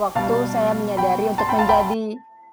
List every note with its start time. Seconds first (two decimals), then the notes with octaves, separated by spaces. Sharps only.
0.15 B2 G3 F5 A5
0.97 G5 B5
1.38 A5 C6
1.49 G5 B5
1.59 F5 A5
1.69 G5 B5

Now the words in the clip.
waktu saya menyadari untuk menjadi